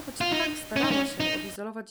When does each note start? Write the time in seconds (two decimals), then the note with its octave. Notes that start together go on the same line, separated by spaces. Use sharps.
0.21 F4
0.32 D#4
0.76 C#4
0.84 D#4
0.91 C#4
1.20 D#4